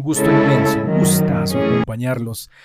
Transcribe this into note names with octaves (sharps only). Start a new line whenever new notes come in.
C#3 G#3 C#4 E4 A4
F#2 D#3 F#3
E3 A3 C#4 G#4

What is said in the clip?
gusto inmenso, un gustazo acompañarlos